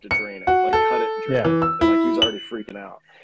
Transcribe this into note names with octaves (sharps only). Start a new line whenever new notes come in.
C#7
F#4
A4
E3
E6
E4
F#7